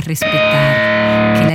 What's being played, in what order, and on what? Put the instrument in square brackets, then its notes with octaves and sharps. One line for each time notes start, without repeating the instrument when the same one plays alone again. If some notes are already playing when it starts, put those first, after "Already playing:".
[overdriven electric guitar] A2 D#5